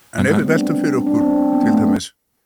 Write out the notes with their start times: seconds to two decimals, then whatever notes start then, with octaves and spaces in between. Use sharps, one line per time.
0.18 G3
0.26 A3
0.35 B3
0.42 C4
0.51 D4
1.07 D4
1.21 C4
1.53 B3
1.64 A3